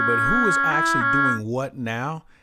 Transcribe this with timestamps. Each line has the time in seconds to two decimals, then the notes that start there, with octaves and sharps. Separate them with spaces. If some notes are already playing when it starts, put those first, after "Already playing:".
Already playing: C#4
0.72 E4
1.01 C#4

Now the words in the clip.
But who is actually doing what now?